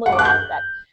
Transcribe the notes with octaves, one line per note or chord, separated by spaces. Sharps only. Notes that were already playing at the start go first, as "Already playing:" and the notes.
F#5
D6
F#6
G6